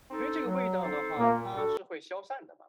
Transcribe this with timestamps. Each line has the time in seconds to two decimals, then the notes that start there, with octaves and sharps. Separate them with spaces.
0.09 C4 D#4 A4 C5
0.46 F#3
0.82 C4 D#4 A4 C5
1.18 A#2 A#3
1.55 G3 D4 F#4 A4